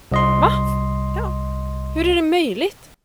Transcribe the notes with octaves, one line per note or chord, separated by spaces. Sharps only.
C2 D#5 C6